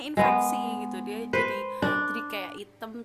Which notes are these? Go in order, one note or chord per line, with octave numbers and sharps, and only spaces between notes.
G#3 B3
B4 C5
D4